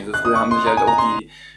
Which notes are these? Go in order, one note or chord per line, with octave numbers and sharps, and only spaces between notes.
F#6
D#6
C#6
C6
A#5
G#5
A#5
C6